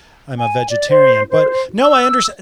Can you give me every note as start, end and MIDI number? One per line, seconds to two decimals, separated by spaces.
0.38 0.69 80
0.69 0.87 74
0.88 1.23 72
1.29 1.61 72
1.82 2.26 88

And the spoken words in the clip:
I'm a vegetarian, but no, I understand.